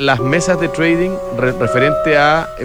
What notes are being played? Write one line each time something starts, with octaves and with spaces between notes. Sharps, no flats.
F#3 F4 G4 D6
D#5 E6 F6